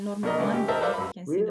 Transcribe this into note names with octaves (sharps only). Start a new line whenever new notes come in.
B2 D4 A#4 D#5
C#3 G#3 A3 B3 D4
G4
A#4 C5 D#5 E5 A5
A4 B4 C5 D5 E5 F5
F#2 B5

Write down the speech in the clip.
normal Monday, we can see really?